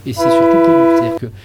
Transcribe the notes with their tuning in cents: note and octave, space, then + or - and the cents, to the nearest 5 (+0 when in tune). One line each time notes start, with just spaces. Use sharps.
E4 +25 B4 +0